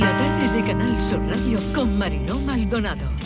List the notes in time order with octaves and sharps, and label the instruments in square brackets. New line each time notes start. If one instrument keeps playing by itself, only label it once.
[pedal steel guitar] G3 D#4 G4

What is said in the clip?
La tarde de Canal Sur Radio con Mariló Maldonado.